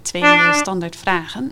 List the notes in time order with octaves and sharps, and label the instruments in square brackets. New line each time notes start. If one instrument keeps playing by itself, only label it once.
[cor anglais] D4